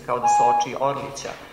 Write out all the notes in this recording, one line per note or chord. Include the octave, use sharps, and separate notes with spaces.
G#5